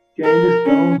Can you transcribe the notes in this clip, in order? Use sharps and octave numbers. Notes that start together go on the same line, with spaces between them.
A#4
C#4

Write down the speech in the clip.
que ainda estão